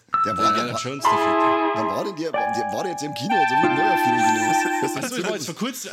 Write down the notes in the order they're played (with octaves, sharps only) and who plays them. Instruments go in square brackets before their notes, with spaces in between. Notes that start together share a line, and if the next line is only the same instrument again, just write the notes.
[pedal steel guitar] E6
[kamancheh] E4 G#4 [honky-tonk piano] A5 B5 C6
[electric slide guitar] D5 G5 G#5
[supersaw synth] G5 A5
[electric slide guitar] D#4 F4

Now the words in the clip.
Der war Indiana Jones, der vierte. Wann war denn der? War der jetzt im Kino? Also wurde Neuaufführung genug. Achso, ich war jetzt vor kurzem.